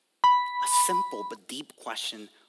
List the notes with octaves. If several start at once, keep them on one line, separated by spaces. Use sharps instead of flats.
B5